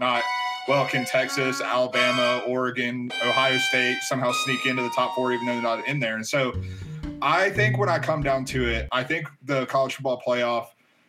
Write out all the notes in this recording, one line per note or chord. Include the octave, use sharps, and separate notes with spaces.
F#5 B5
C5 F#5
C#4
E5 C#6 D#6 G6
G5
D#6
A#5
F#2
D#3
D4
B2
D4
C2